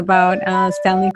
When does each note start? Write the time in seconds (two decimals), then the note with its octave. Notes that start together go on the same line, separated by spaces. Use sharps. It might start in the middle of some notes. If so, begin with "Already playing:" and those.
0.13 F5
0.29 D5
0.52 B5
0.69 D5
0.92 F#5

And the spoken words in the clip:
about uh stanley